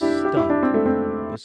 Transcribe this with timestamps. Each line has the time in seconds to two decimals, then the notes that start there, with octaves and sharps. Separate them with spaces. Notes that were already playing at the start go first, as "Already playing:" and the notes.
Already playing: D4 E4 G4
0.25 G4
0.36 E4
0.50 D4
0.63 C4
0.74 A3
0.86 C4